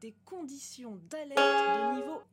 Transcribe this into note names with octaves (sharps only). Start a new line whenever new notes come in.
C#4 G#4